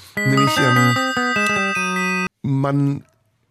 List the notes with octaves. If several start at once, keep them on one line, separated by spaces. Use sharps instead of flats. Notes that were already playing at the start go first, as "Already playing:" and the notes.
G#3 B6
D#6
D#4
C4 D4 G6
B3 C#4 B6
C4 D#6
B3 D#6
G#3 E7
G#3
G3 G6
F#3 D#7
B6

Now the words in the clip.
nämlich ähm, man